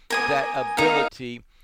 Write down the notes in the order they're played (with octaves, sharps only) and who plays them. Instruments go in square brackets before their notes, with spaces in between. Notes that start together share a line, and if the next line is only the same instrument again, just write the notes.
[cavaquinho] A#4 G#5 D#6
D#4 A#4 F5 A#5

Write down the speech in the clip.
that ability